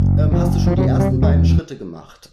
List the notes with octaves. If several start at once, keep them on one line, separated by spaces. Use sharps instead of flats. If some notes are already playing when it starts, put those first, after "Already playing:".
Already playing: F#1
F#1 F3
F3
C3 F#3
G3
E2 G#3